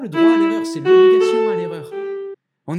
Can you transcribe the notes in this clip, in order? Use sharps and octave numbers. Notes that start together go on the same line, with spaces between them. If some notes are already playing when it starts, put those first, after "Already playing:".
E4
F#4
A4
G4